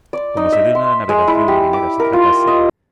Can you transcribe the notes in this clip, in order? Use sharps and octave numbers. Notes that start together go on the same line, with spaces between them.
D5
D#4
E5
C6
G#3
E4
G4
D6
A#4
F4
D#5